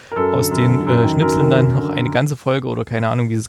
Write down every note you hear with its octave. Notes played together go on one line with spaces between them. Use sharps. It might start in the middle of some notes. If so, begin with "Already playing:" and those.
A#4
F#2 A4
D3
F#2
D3
F#2
D#3
F#2 A#4
D#3
F#2
D3